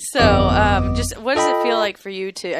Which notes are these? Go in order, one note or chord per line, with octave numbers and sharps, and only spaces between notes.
G1 F2 B3 D#5 D6
F4 A4 D#5 G5 B5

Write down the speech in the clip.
So, um, just what does it feel like for you to?